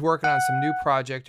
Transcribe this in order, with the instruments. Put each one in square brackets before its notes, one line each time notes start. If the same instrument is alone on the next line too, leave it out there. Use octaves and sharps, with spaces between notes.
[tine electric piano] F#5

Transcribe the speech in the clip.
working on some new project